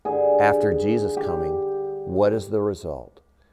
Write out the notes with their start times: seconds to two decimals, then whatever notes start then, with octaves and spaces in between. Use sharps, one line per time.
0.05 G2 D3 G3 G#4
1.17 G4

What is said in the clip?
after Jesus coming, what is the result?